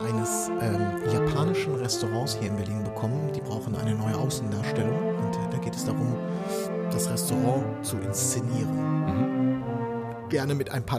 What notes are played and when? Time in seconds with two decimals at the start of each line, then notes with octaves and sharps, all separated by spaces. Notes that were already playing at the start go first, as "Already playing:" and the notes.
Already playing: A3
0.15 F4
0.44 F3
0.73 F4
1.04 D#3 A4
1.33 A2 G4
1.92 F4
2.22 A2 A3
2.81 A3
3.11 D3 G3
3.40 C3
3.70 D3 A3
4.00 D#3 A3
4.29 C3
4.59 D3 A3
4.89 F3
5.18 A#3
5.78 D#3 C4
6.08 F3 A3
6.37 G3
6.67 F3
7.26 D3 C4
7.56 A2 D4
7.86 G2
8.16 C3
8.45 D#3 C4
8.74 D#3
9.05 G3 C4
9.34 C3
9.63 A#2 A#3
9.94 A#2
10.23 G2